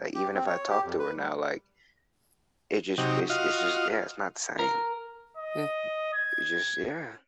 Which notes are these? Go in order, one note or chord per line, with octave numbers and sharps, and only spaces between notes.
G4
C4
C#5
G4
F2
B4
G3
C3 F#3 D#4 G4
F4 F#4 D#5 F5
A#4
D#5
G#6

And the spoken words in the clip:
Like even if I talk to her now, like it just it's it's just yeah, it's not the same. Yeah. It's just yeah.